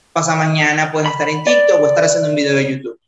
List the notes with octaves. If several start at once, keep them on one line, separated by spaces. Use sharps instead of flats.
B5
D5